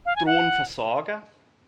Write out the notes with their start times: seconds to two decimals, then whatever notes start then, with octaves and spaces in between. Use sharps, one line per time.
0.06 F5
0.16 G#5
0.26 F#5